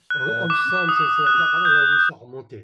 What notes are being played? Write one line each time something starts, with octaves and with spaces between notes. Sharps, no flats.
F#6
D6
D#6
F#6
G6
G6